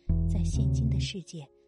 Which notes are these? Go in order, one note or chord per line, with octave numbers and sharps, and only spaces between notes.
E1 E2
D2 C3